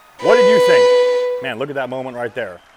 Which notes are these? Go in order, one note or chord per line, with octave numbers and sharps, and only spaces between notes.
B4